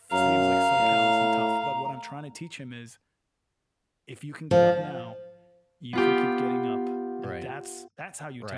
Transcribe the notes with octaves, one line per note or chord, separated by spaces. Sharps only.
F#2 F5 A#5
A2
F3
B3 F4 G4